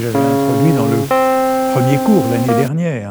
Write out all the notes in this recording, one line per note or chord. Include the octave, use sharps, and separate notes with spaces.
C#3
C4
A#3